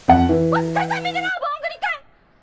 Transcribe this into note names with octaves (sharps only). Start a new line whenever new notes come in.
F2 F#5
E3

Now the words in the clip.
我是陈三明的老婆，我跟你讲，